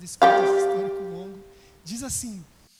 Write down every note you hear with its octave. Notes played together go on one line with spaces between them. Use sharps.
G3 G4 F5